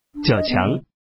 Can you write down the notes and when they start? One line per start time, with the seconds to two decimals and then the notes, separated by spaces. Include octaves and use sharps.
0.15 D4
0.34 D#5
0.49 B3
0.65 C#3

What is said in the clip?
较强、